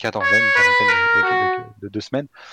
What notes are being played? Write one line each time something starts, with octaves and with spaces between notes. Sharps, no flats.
C#5
B4
A#4
F#4